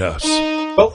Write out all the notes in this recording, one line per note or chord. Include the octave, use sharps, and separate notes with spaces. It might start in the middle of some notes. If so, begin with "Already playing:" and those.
D#4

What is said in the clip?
House. Well,